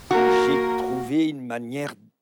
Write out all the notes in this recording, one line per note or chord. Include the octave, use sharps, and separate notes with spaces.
A#3 F#4 A#4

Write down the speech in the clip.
j'ai trouvé une manière